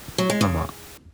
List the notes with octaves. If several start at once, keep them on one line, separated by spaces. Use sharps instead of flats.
F#3
G#3
C#3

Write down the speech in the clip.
まあまあ